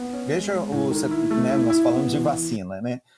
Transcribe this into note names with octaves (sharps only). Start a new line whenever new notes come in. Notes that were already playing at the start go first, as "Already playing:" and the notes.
Already playing: B3
C#4
G#3
G#3
A2
D#3
E4
A3
E4
E4
B3
E3
E3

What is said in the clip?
Veja, o, né, nós falamos de vacina, né?